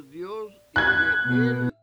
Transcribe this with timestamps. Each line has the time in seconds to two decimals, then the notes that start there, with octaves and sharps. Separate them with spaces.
0.76 F#6 G#6
1.27 B2